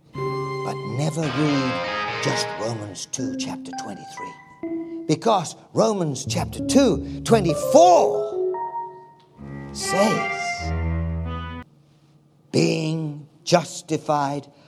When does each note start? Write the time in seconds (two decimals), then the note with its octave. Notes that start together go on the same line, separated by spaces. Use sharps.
0.15 C#3 C#4 G4 C6
1.23 C#2 F3
1.45 F3 C4
1.84 D#4 G#4
2.08 A#2 G#3
3.19 C4
3.73 G5
4.17 B5
4.63 E4
6.27 A2
6.40 D2
6.59 C#4
6.94 D2
7.28 C#3
7.49 D5
7.62 C5
7.94 G#4
8.14 E5
8.32 F#4
8.54 A#5
9.37 C#2
9.81 G4
10.14 F5
10.60 E2
11.25 B3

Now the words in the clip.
But never read just Romans 2, chapter 23. Because Romans chapter 2, 24 says, being justified